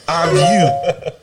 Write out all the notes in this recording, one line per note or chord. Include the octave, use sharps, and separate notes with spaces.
B4
F#4
D5
F5